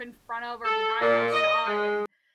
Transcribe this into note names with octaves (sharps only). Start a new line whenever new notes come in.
A4
A#2
D#5
G#3